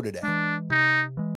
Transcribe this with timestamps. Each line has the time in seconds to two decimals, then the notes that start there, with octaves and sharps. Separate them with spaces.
0.23 E3 G#3 D4
0.70 C3 D#4
1.17 E3 G#3